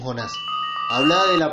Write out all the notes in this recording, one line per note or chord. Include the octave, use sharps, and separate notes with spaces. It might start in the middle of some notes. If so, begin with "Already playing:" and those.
D6
F#7
D#6
A#6
D6
F7
D#6
D#6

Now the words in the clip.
Jonás. Habla de la